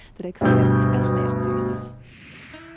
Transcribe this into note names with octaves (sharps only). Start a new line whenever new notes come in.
D2 G2 B2 G5 E6 G6